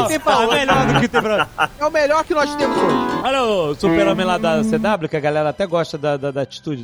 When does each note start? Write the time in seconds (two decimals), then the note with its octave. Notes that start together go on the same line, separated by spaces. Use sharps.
0.70 G1 D2 C#3
2.41 D4
2.60 A#3 E4 G#4 A#4
2.75 F#3 C4 C#4 G#4
2.89 B3 G#5
3.09 E3 D4 C6
3.82 E3
4.15 A3